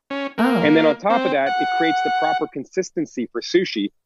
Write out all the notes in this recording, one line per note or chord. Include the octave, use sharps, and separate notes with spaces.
C#4
A#3
C4
F#5